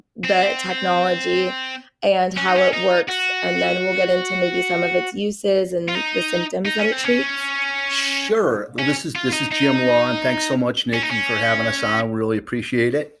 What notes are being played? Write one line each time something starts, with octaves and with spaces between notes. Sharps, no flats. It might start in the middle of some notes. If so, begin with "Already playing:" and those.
C4
C#4
D#4
C#4
D#4
F#4
F4
D#4
D#4
C#4
C4
C#4
C#4
F4
D#4
D#4
C#4
D#4
C#4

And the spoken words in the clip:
the technology and how it works. And then we'll get into maybe some of its uses and the symptoms that it treats. Sure. Well, this is this is Jim Law, and thanks so much, Nikki, for having us on. We really appreciate it.